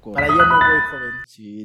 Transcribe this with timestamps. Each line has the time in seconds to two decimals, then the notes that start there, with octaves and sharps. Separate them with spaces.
0.18 B6
0.29 D#6
0.40 F#6
0.50 B5
0.61 A6